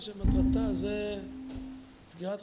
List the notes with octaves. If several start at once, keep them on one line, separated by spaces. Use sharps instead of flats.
C4 D#4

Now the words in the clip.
שמטרתה זה סגירת